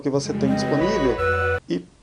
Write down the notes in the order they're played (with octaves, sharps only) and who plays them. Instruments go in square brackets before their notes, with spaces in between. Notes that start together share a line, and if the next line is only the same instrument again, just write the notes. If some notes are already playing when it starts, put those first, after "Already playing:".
[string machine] F2 G3 G#3 [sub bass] C#3
[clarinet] C4 [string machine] F#4 B4 C#5 [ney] D#5
[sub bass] A1 [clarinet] B5
[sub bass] F2 [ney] B4 [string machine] D5 F#5 [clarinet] E6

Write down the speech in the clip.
que você tem disponível e